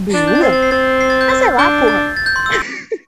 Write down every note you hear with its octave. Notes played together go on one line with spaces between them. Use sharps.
D4 A6
G6
A6
C4 C7
A6
C7
C4 A6
C7
A6
G6
E6
D4 G6
A6
A6
G6
C6
E6